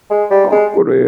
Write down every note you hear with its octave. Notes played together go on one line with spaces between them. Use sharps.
G#3
G3
G#3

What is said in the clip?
거꾸로예요,